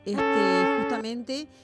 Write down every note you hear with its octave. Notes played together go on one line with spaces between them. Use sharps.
C#4 A4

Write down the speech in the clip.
Este, justamente,